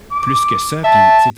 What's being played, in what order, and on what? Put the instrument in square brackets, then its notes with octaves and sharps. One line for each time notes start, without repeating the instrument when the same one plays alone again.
[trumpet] D6
[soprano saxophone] E5 [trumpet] A5